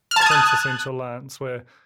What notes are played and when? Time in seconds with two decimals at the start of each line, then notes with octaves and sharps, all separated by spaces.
0.11 F6
0.16 A5
0.21 G#6
0.26 D#6
0.31 F#6